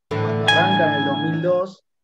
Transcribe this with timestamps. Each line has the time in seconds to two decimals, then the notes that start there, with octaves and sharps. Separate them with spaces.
0.11 A2 D3 E3
0.48 G#5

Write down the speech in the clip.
cuando arranca en el 2002,